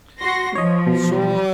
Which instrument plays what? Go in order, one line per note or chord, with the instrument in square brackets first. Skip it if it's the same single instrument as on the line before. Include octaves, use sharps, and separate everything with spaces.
[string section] F#4 C6 A#6
[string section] F3 [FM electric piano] C#5 D#5
[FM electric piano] B2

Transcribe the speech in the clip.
Så